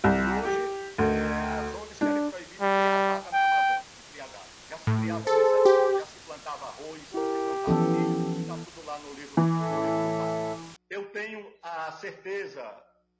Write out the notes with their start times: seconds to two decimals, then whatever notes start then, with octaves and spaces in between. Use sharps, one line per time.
0.04 C2
0.45 G4
0.98 D2
2.01 D4
2.61 G3
3.33 G5
4.87 A2
5.27 G#4 A4 C5
5.65 G4
7.14 E4 G4 A#4
7.67 E3 F3 B3 C#4 E4 A4
9.37 E3
9.60 A2 A4 E5